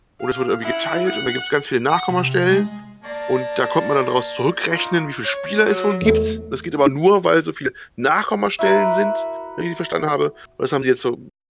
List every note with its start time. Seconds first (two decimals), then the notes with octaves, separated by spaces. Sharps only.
0.21 F5
0.62 E4 F#5
1.05 F#5
1.90 F#5
2.09 C3
2.49 G#3
3.04 A#3 D5 A5
4.70 D#4 F4 F5 C#6
5.24 C#5
5.65 F#3
6.02 E2 A3
8.59 E4 F#4 A#4 B4